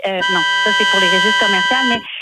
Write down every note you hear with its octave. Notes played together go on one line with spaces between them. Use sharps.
B5 G6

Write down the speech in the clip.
Euh, non, ça c'est pour les registres commerciaux, mais